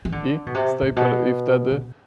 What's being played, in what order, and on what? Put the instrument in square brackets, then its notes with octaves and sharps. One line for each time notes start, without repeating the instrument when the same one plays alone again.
[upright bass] E3
D3
B2
C3
A2
B2
B2